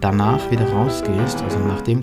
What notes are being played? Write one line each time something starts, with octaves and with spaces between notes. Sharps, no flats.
A#3
E4 G4
G3
B2 G4
B3
E4
G#3
D#2 B3
E3
G#3 B3
C#3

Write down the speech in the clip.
danach wieder rausgehst, also nachdem